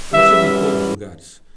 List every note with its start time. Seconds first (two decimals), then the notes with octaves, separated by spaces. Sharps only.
0.12 F#2 E3 G3 E5